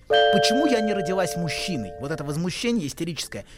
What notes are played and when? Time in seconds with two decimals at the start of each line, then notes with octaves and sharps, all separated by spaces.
0.10 A4 D5 F5 G6 G7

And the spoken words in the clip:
Почему я не родилась мужчиной? Вот это возмущение истерическое.